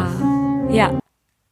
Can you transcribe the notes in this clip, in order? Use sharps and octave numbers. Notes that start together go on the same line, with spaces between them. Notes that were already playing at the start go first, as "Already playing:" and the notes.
Already playing: D2 C3
C#4
F1 D#2 C#3 C4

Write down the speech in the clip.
da. Ja.